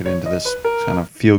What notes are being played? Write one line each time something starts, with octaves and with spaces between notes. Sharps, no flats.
C#5
D#5
B4
A#4